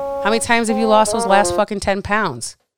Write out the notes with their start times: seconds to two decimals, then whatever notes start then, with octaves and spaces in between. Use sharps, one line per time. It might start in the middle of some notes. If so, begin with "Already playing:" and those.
Already playing: C#4
0.69 C4
1.07 G#3
1.13 A#3
1.28 F#3
1.43 F3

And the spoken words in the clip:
How many times have you lost those last fucking 10 pounds?